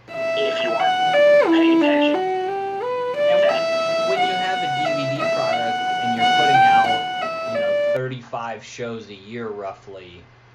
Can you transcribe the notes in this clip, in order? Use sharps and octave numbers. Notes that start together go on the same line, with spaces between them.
E5
F#5
D5
E4
D4
F#4
G4
B4
D5
E5
F#5
E5
E5
F#5
F#5
G5
F#5
E5
D5